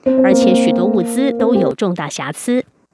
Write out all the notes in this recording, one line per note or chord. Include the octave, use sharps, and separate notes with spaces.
C4
C4
A#3
A#3
C4
G4